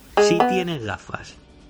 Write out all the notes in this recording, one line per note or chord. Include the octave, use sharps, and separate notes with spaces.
G#3
B3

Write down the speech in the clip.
Si tienes gafas